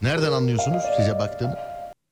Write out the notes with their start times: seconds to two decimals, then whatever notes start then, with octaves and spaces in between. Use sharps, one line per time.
0.17 A#4
0.59 F5
0.71 D#5
0.84 D5
0.97 D#5
1.44 F5